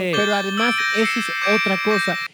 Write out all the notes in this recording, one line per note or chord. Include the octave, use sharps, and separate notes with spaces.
D6 G6 A6 G7
E6 A6 D7
G6 G#6 A#6 D#7
E6 C7 C#7 E7
D6 G6 G#6 D7
D6 G6 A#6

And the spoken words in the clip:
pero además eso es otra cosa.